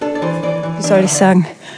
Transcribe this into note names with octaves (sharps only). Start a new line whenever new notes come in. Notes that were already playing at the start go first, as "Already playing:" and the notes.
D4 A4
D5
E3 C5
E3 D5
E3
D4 E5
F5
D3 E5
D5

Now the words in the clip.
wie soll ich sagen,